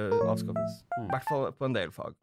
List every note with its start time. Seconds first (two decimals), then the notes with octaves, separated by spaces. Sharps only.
0.12 A#4
0.21 A2 F3 A3 C#5
0.56 E5
0.92 F5
1.10 G5
1.27 A5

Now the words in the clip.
avskaffes. I Mm. hvert fall på en del fag.